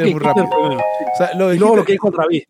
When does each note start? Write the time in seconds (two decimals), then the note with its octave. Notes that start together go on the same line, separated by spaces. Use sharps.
0.24 F#5 A#5
0.51 C5 A#5
0.79 D#5 G#5
1.07 F#5